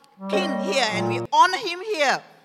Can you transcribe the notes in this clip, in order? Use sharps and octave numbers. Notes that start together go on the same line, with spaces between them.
G3
C4 C#4 D#5
A#2 F#3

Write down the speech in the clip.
king here and we honor him here.